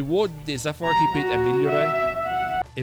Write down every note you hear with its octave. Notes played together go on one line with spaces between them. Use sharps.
A#5
F#4
E5
F#5